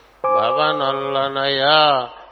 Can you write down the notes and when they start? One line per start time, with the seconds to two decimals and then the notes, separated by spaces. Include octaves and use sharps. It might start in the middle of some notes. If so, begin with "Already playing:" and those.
0.24 C5 G#5 D6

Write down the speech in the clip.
భవనొల్లనయా?